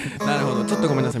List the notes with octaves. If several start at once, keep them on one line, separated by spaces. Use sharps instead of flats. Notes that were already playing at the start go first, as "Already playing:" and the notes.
G#3 C#5
E3
E3
D2 D5
D3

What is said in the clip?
なるほど。ちょっとごめんなさい。